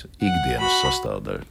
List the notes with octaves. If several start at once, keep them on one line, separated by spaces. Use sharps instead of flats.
F#5
F#4 B5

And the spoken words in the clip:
ikdienas sastāvdaļa.